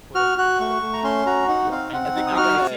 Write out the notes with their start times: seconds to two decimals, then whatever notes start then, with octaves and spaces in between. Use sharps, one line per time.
0.15 F#4 F6
0.38 F#4 F#6
0.60 A3 C#6
0.82 A3
0.93 A#5
1.03 C#4 C6
1.26 F#4 A#5
1.48 D#4 F#5
1.71 C4 F5
1.93 C4 F#5
2.16 D#4
2.26 D#6
2.37 F#4 F6